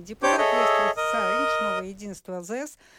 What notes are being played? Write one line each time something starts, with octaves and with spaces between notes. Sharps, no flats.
D4 G4 C5 C#5 D6 G6
G#4 A4 C#5 D#5 E5
A#4 D#5 D#6